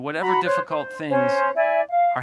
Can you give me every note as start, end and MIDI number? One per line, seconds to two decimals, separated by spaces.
0.20 0.40 66
0.20 0.40 82
0.20 0.40 83
0.44 0.59 72
0.44 0.59 73
0.44 0.59 90
0.69 0.97 72
1.09 1.49 61
1.09 1.49 72
1.55 1.80 64
1.55 1.80 74
1.55 1.80 76
1.55 1.80 80
1.89 2.14 77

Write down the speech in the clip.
whatever difficult things are